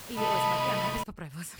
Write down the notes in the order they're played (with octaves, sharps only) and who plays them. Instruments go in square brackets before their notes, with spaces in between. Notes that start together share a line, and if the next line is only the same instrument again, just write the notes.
[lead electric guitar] C2 A3 [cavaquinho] A4 [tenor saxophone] D#5 [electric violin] B5